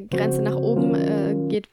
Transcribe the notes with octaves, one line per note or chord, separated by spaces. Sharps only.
C#3 F3 C4 F#4 C5
D#3 F#3 C#4 F4 A#4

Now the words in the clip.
Grenze nach oben äh, geht